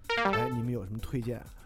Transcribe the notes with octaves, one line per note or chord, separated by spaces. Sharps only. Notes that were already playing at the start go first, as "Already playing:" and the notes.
A#4
A#3
G3
A4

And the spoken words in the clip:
哎，你们有什么推荐？